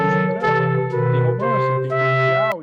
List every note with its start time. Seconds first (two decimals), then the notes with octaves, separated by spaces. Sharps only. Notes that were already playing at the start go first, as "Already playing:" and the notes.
Already playing: D#3 F#3 A4
0.42 C3 E3 A4
0.92 B2 D#3 B4
1.42 C3 C5
1.92 C3 E5